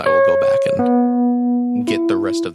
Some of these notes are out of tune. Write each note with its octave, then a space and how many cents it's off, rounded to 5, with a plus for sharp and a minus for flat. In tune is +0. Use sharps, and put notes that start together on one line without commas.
C#5 -25
B3 -20
E4 +25